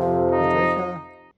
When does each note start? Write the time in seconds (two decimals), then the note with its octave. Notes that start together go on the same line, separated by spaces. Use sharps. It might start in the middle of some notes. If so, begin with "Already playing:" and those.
Already playing: F2 C3 F3
0.30 D#4